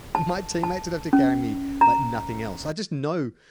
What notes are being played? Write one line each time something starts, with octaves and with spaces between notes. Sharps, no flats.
A5
A5
C#4
A#5